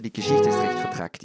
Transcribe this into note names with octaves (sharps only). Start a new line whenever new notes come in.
G#2 E3 B3 G#4
F#4